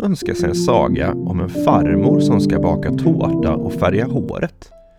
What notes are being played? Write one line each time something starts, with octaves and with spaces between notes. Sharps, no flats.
F4
F3
F3
A#3
C3
F4
F3
F3
D4
D3
G3
D3
G3
G3
D4
D3
C3
E3
E4
A#3
E4
E3
C3
A#3